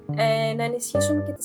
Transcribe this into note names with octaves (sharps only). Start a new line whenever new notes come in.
D3
G2 D5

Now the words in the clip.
ε, να ενισχύσουμε και τη